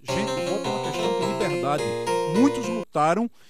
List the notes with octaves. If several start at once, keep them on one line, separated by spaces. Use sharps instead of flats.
C3 C#4
C4
F3
C#4
C3 B3
B3
F3 A3
A#3
C3 E4
F4
F3
A#2 G#4
F3 A#4
A#2 B4
F3